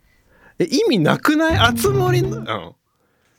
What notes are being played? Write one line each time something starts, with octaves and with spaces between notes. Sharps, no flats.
D2 G2
A#3
G1 C3
C3 D#3
A3 E4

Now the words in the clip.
え意味なくない？熱盛の？うん。